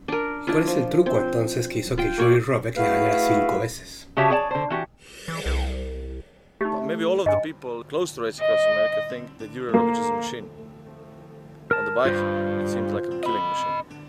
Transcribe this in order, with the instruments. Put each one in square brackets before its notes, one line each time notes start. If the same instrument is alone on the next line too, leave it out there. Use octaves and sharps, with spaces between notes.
[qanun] D4 A#4
D4 E4 F4
F3
C4
F4 G5
A#3 C#5 D5
[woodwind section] A3 E4 F#4 G#4 B4 F5
[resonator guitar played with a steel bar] C#3 F#4 G4 C#5 E5 A5
G#4 C#5 D5 G5 A5
D3 C5
E3 F#4 G4
[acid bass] E3
C2
[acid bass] A3 [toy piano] D#4 G4
[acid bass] G2 [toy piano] D#5 G#5
[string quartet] D#5
[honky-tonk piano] A#3
[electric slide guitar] A#4 A5
[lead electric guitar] G2 [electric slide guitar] F4 C5
[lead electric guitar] D#5 B5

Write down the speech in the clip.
¿Y cuál es el truco entonces que hizo que Yuri Robeck la ganara cinco veces? Maybe all of the people close to Race Across America think that Yuri Robic is a machine. On the bike, it seems like a killing machine.